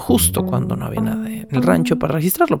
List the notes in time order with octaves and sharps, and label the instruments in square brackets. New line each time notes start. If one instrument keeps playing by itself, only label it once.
[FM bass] F#2
E2
F#2
F#3
A3
B3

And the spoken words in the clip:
justo cuando no había nada en el rancho para registrarlo,